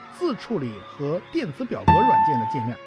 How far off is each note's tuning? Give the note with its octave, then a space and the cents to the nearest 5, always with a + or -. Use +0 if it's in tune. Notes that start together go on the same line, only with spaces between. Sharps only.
A5 +10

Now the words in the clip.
自处理和电子表格软件的界面。